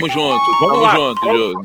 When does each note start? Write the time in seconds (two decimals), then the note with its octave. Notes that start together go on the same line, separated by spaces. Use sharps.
0.09 G5
0.31 G#5 C#6
0.53 A#5
0.74 C6
0.96 C6
1.17 C6